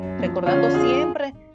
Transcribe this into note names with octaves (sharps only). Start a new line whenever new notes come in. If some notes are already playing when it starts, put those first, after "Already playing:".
Already playing: F#2
F3
D3 C#4 F4
F2 F4 G#4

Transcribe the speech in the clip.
Recordando siempre